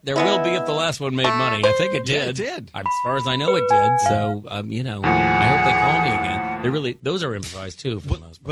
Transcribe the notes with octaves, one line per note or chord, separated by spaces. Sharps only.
G#3 B3 E4
A3
C5
B5
B4
G#5
F5
D#2 A2 F3 G#4 F#5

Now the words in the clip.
There will be if the last one made money. I think it Yeah, did. it did. As far as I know, it did. So um, you know, I hope they call me again. They really those are improvised too for the most part.